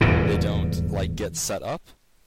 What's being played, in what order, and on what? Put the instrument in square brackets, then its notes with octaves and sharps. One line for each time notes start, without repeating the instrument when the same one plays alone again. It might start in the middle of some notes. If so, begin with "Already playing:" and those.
[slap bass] D#1 E2 G#2 C#3